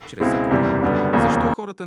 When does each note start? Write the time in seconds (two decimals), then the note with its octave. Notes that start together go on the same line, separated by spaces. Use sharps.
0.20 C#2 B2 G#3 C4 E4
0.51 F#1 E2 C3 E3 G3
0.82 F#1 F#2 D3 G3 B3
1.13 E1 D#2 C#3 F3 A#3